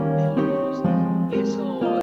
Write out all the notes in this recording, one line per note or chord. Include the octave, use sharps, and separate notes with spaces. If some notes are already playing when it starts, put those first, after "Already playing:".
Already playing: D#3 G3 A#3 C#4
C4 D#4 G4 C#5
F3 G#3 C4
G#3 C4 G4 A#4
A#3 F4 C5 D#5